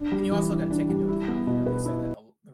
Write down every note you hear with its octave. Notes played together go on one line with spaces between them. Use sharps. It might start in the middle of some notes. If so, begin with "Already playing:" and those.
Already playing: D4
G3
E3
E3
D4
G3
E4
B3
B2
B4
E4